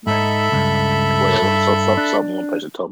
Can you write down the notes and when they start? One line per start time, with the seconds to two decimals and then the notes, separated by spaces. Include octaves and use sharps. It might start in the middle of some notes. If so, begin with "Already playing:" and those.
0.07 G#2 D#4 A4 E5 B5
0.52 C#2 G2
1.42 G2
1.97 D4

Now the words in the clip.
man. Well so, so something one person told